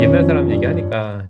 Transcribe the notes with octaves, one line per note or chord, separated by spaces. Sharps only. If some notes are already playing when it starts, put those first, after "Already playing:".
Already playing: F2 D#3 C#4 C#5
F3
G2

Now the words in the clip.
옛날 사람 얘기하니까